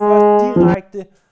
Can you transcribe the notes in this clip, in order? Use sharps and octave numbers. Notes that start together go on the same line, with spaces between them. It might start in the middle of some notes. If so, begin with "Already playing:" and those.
Already playing: G#3
F3